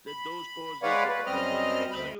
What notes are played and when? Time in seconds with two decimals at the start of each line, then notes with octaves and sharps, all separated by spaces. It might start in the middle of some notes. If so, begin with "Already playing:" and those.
0.07 B5
0.82 G#3 B4 C#5 D5 F5 F#5
1.08 B4
1.26 F#2 G3 C4 D#5 F6
1.91 D2 B5